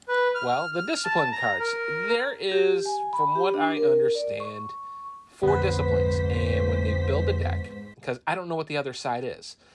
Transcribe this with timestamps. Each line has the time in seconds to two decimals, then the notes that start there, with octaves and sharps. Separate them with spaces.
0.08 B4
0.35 F6
0.79 F6
1.05 A5
1.32 A#5
1.60 A#4
2.52 G4
2.86 G#5
3.13 B5
3.35 G4
3.54 D4
3.77 A#4
4.15 D5
4.40 C#6
5.43 F2 G#2 D3 B3 B4 C5 B6